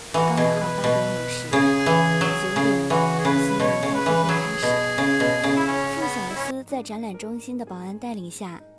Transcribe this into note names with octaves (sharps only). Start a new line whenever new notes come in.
E3 F#4
B2 G#4
G#4
B4
B2
C#3 G#4
E3
F#3
C#3
E3 F#4
G#4
C#3 B4
B4
B2 C#5
C#3
B4
E3
B4
F#3 G#4
B2
C#3
B2
C#3
E4
C#4
B3
E4
C#4